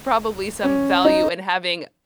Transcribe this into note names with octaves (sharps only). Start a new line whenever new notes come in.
C#4
D#4